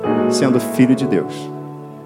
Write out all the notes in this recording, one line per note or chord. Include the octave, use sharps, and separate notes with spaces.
A#2 G#3 D#4 F#4